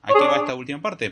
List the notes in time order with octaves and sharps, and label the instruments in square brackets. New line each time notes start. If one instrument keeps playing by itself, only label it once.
[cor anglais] C#5
G#4
D4